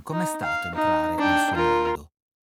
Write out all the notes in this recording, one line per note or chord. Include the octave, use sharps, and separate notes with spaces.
D#4
F5
D#4
D4 G5
F4 A#4